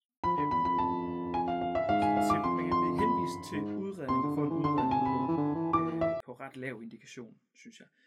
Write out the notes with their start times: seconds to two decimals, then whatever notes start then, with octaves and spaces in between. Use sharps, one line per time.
0.24 F3 B5
0.37 D3 B5
0.51 E2 B5
0.65 F2 B5
0.78 F2 A5
1.34 G#5
1.48 F5
1.61 F5
1.75 E5
1.89 G#2 F5
2.02 G#5
2.17 F5
2.30 D6
2.44 F2 C6
2.72 C6
2.99 B5
3.54 G#2
4.09 C3 C6
4.23 D3
4.36 D3
4.50 E3
4.64 D3 C6
4.78 A5
4.82 C3
4.91 G#5
5.00 C3 B5
5.19 C3
5.28 E3
5.37 D3
5.55 E3
5.73 E3 D6
5.92 E3
6.01 E5